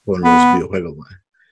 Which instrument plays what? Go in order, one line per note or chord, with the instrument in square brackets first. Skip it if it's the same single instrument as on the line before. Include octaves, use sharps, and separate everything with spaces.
[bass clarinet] B3